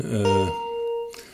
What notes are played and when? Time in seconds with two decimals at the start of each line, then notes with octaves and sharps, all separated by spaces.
0.25 A#4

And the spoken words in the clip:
Øh.